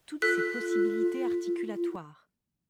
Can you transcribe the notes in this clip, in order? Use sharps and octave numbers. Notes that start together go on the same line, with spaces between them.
F4 A4 F#6 B6